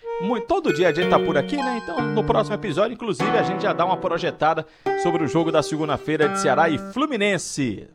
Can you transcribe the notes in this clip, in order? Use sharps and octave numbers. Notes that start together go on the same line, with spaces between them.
A#4
A4 F#6 D#7
F#3 F#4 A#4 F5 G7
G#5 C6 G6
D3 D4 A#4 C6
C3 E3 F#3 B3 C#4 D4
G4
G3